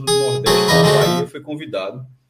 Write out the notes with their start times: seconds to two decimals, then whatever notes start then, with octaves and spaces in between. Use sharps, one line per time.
0.08 G#4 D#6
0.46 F#3 A3 C4 F#4 G#4 F#5
0.68 E2 A#3 D#4 A#4 B4
0.83 D3 G#3 A3 C4 F#4
1.02 F3 E5